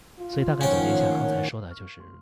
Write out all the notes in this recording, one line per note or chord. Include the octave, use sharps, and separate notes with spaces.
F4
A2 D#3 F3 A#3 C#4 C#5 F#5 G5